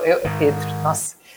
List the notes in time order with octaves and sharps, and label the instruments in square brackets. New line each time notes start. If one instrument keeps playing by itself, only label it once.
[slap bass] G#2 D#3